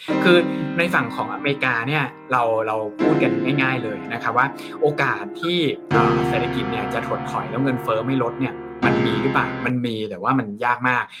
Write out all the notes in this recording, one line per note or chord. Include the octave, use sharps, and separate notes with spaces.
D#3 G3 C4
D3 F3 G#3 C4 E4
D2 C3 F3 A#3
C#2 C3 F3 G#3